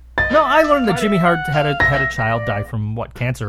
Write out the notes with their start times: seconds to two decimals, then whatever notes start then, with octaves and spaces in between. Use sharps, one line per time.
0.18 D#5 A6
0.44 E5
0.72 F5
1.00 E5
1.26 F#5
1.54 F5
1.80 E5 A#6
2.34 D5